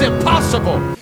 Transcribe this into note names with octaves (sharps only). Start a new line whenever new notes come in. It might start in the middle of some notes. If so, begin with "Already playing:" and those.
Already playing: F#1 E2 B2 G#3 C#5
F#1 E2 B2 G#3
C#3 F3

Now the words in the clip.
impossible.